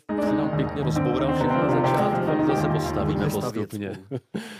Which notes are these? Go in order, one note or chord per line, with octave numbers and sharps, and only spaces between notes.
G#3 D#4
D4
G#3 D#4
D#3
D#2
D#2
D#2
D3 C4
D#2
D#4
D3 C4
C3 B3
C4
F3
D4
C3 F4
C3 G4
G#3
F3
D#3 D#4
D#4
D#3
G4
D#2 F4
D#2
D#2
G#3
G3